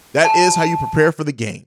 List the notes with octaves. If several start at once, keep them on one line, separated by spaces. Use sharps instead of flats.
A5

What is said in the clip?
That is how you prepare for the game.